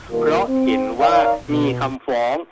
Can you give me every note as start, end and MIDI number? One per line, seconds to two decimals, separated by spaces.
0.10 0.41 47
0.10 0.41 51
0.10 0.41 55
0.10 0.41 58
0.10 0.41 65
0.10 0.41 70
0.48 0.90 60
0.99 1.33 63
0.99 1.33 70
0.99 1.33 73
0.99 1.33 74
0.99 1.33 77
1.49 1.86 47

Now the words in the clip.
เพราะเห็นว่ามีคำฟ้อง